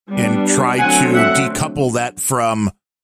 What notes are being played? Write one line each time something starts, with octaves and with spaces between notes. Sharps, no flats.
G3 B3 D4
D3 F#3 A3 C4 F#5 G#5
E5 F#5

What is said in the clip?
and try to decouple that from